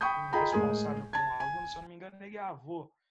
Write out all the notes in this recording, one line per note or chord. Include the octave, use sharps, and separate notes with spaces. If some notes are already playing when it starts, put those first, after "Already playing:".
G5 B5 C#6 D#6 G6
F4 G#4 D#5 G5 A#5 B5
A2 G#3 G#4 A#4 G#5
A5 G#6
G#5